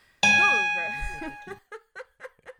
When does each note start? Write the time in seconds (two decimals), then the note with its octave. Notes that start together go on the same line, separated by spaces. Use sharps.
0.23 G#5